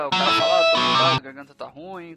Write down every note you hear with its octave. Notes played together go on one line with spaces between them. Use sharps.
F#3
E4 A4
E5
F#3 B3
C3